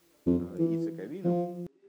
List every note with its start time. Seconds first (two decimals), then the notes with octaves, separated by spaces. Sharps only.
0.26 F2
0.59 E3
1.24 F3